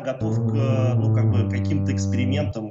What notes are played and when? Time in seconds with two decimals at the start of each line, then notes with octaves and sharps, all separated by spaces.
0.21 A2
0.33 A#2
0.46 A2
0.59 A#2
0.71 A2
0.84 A#2
0.97 A2
1.30 G2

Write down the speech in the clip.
готов к ну, как бы, каким-то экспериментам